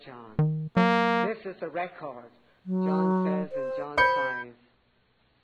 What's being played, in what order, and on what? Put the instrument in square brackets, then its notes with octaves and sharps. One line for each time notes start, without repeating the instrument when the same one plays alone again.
[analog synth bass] D#3
[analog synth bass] F#3 [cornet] A#3
[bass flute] F#3
C5
[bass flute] C5 [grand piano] B5 G6 C#7